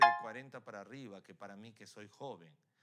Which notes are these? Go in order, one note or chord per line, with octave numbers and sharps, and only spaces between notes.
F5 G#5 C6 A6